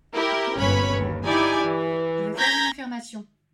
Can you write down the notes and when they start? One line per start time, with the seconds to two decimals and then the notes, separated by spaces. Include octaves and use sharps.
0.14 E4 G4 A#4
0.58 G1 A#2 C#4 B4 C#5 B5
0.93 D#2
1.26 D#4 E4 G4 D5 G#5
1.64 E3
2.37 A#5 G6 G#6 A#6 B6